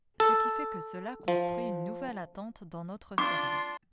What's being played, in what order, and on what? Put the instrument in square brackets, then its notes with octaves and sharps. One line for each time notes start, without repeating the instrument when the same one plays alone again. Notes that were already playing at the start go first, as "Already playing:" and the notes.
[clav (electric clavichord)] A4
F3
[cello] D4 F4 [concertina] C6 [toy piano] D6